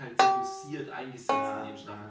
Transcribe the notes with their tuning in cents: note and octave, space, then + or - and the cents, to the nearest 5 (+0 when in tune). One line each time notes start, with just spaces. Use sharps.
G4 -25
C#4 -25